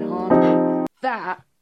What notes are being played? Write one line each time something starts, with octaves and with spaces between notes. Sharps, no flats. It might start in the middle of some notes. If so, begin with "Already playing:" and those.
Already playing: G3 A#3 D#4
F3 C4 D#4 G4